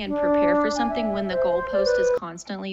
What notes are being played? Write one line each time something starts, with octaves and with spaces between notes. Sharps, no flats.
D4
G#5
E5
C5
D5
B4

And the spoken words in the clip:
and prepare for something when the goalpost is constantly